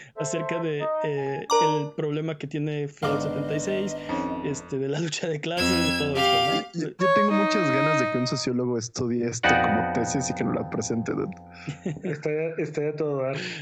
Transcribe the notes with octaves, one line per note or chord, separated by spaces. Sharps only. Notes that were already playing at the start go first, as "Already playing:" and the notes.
A4 C5 E5
D#4 D#5
G#5
D4 A#4 A#5 D6
G#1 B3 D4 D#5 F5 D6
F2 C4 C#4 D#4
F2 E6 G#6
G4 F5
C#5
D#4
F2 B3 D#4 F#4 D5 F#5